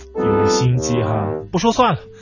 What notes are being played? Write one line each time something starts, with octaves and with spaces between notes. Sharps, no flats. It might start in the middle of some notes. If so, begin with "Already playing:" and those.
F2 G3 B3 D#4 A4
D#2